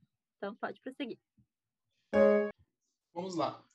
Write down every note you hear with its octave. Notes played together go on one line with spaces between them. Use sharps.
G#3 C#5